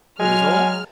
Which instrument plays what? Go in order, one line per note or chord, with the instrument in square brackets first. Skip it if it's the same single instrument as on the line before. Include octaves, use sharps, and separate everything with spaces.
[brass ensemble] F#3 [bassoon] G#3 [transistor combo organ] G#5 [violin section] F6